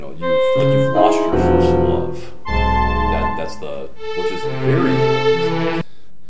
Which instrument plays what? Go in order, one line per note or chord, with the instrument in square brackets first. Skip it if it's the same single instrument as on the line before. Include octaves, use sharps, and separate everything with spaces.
[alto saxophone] C5
[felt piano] C#3
[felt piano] D#4 G#4 C6 [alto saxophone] E4
[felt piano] E1 F#4 B4 [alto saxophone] F3
[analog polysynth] B1 G#2 A5 C6
[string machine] A4
C3
A4
E3